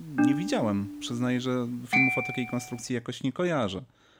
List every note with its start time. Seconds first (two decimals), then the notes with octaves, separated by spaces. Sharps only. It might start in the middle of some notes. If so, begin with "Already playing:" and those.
0.18 D4
1.93 F#5 C#7 D7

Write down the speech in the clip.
nie widziałem. Przyznaję, że filmów o takiej konstrukcji jakoś nie kojarzę